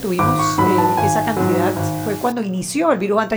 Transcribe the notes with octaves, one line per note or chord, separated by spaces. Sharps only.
G#1 D6
C#6
G#2 F#3 B5
A5
G#1 G#5
G#2 F#3
G#1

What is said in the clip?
tuvimos eh, esa cantidad fue cuando inició el virus ANTA.